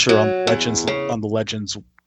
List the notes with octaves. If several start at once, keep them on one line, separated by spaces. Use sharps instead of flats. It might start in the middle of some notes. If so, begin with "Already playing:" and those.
F#3
E2
C#3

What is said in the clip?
picture on the Legends on the Legends